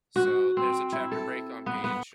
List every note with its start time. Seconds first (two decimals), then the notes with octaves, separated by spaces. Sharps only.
0.16 F#4
0.57 C4
0.92 E4
1.12 A4
1.66 B3
1.84 B3